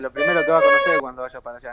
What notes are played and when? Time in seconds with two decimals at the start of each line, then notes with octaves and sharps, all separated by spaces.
0.18 D5
0.61 C#5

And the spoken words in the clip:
Lo primero que va a conocer cuando vaya para allá.